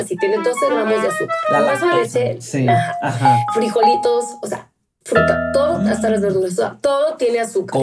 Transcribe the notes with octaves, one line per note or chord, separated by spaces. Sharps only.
A5
E4
C#6
D4
A3
D#5
E5
D#5
G4
F4
F5
G#5
D#6
G#5
E2 B3 D#5 E5 F6 A6